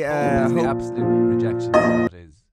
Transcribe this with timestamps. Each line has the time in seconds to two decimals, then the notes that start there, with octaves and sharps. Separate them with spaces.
0.21 A#2 F3
0.98 A#2 F3
1.74 A#2 F3 D#5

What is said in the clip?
hope Uh, is hope. the absolute rejection of what is.